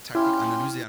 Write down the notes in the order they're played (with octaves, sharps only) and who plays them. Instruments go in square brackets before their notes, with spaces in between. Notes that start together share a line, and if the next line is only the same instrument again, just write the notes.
[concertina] C#4 F4 G4 [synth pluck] E4